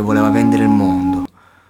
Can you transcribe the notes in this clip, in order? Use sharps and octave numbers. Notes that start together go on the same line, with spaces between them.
C#4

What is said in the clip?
voleva vendere il mondo,